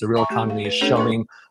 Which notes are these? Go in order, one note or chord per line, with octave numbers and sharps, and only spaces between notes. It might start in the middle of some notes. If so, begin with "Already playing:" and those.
E5 G#5 A#5 C#6
A3 G4
F5
B4
A3 C#4 D4 G4 A4 C#5
G#4 B4 D#5 C6 C#6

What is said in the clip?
The real economy is showing